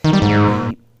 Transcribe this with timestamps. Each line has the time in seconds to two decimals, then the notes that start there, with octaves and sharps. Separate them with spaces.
0.04 D#3
0.13 G3
0.22 G#2